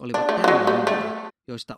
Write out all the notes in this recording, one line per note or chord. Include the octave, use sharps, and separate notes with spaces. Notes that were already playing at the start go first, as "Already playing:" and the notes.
D4
A3
E3
F#3
G3
A3